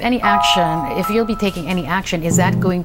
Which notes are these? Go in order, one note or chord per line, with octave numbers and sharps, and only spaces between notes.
F5 G#5 B5 D#6 E6
E6
G#2 B2 D#3 F3 G#3